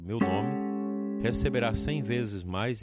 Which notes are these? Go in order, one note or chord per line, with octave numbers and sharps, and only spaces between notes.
G#3 C#4 G4 A4 C#5 F#5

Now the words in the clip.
meu nome, receberá cem vezes mais